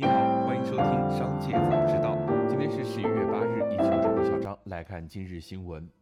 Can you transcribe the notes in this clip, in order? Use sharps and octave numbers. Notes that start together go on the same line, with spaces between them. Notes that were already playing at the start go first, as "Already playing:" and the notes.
A2 G3 C4 G5
F2 D3 G3 F5
E2 D3 F3 A3 F5
E5
A2 F3 A#3 D4 G4
A2 E3 A3 C4 A4
G4
A4
A#4
D5
A2 E3 G3 C4 E5
E5
A4
G4